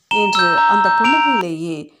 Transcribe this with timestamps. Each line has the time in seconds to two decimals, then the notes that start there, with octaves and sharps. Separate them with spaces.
0.11 A#5 E7 G7
0.35 E6 G6
0.58 A#5
0.81 E6 G6
1.04 A#5 D7 F7